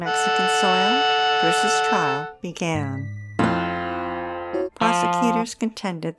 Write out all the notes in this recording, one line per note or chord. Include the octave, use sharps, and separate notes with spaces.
A4 F#5
G#2 B6
F2 F3 C4 E4 F4 F#6
E4 F#4 C#5
F3